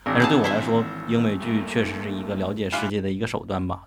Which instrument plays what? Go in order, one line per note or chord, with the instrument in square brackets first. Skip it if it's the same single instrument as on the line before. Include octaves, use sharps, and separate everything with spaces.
[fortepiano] G#1 [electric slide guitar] G#2 D#3 E3 [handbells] D4 D6 A#6
[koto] D4 G#4 A5 [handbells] F#5 B5
[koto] E4 C5 E5
[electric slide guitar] G3 A3 A#3
[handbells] D#4 A4
[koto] G3 F4 [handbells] A3 G#5 F#6 [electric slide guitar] E4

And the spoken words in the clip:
但是对我来说，英美剧确实是一个了解世界的一个手段吧。